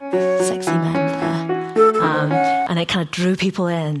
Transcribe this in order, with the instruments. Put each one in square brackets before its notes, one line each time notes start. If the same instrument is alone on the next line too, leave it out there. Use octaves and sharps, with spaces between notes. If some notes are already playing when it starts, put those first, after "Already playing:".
Already playing: [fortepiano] C#4
[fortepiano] F#3 [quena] C#5
[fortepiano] F#3
E3
C#4
E3
F#4
[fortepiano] A3 [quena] A4
[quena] A4
[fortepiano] D#3
[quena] C5
[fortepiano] C#4 [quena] F#5